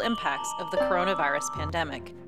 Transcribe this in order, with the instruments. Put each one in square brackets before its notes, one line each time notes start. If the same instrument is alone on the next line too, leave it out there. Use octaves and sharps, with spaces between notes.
[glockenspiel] D6 F#7 G7
A5 A#5
[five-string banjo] C4 D5
[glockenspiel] D6 E6